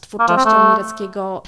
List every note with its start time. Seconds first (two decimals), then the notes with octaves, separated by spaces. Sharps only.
0.19 A#3
0.28 F3
0.37 C4
0.45 A3